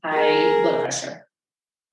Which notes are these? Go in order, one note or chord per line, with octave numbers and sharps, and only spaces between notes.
G#4 A#4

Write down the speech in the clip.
high blood pressure.